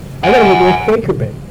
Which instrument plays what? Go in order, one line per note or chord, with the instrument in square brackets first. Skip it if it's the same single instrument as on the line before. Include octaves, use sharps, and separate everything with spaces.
[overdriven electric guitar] F#5 G#5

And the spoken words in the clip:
I gotta get me a Quaker bit.